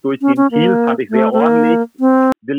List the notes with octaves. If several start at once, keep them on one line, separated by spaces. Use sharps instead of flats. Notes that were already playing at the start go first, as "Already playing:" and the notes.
C#4
C#4
A#3
A3
A3
A#3
C4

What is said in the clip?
durchgehen, Kiel fand ich sehr ordentlich. Ich will